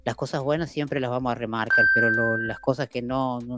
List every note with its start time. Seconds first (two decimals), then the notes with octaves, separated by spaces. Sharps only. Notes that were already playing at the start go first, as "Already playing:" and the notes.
1.70 G6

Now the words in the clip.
Las cosas buenas siempre las vamos a remarcar, pero lo, las cosas que no, no,